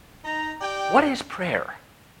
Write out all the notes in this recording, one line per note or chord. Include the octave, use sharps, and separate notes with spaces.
D#4 A#5
G4 D5 G5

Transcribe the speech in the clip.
what is prayer